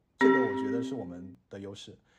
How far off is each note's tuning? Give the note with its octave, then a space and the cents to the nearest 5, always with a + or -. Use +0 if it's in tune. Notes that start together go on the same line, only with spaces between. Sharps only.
C4 +0 G4 +0